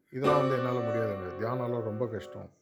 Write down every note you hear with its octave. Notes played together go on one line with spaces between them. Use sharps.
C4 F#4 D5 D6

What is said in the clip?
இதெல்லாம் வந்து என்னால் முடியாதுங்க. தியானம்லாம் ரொம்ப கஷ்டம்.